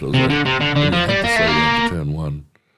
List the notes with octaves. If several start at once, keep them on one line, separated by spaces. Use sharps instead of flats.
C3
D3
C3
D3
D3
F3
G3
A#3
A3
A#3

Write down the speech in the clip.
It was like, and you had to slow down for turn one,